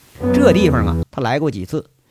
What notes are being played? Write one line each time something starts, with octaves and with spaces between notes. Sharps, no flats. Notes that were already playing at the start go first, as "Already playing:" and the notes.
F#2 B3
E2